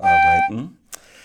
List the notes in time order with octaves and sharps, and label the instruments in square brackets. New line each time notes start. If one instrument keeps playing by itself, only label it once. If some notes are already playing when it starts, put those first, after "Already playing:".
[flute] G5